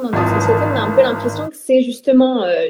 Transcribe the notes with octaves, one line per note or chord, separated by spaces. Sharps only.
G#1 E3 F4 A5 D#6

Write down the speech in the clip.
dans notre société, on a un peu l'impression que c'est justement,